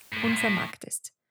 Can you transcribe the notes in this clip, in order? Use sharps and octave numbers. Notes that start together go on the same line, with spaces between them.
A2
A#2
A2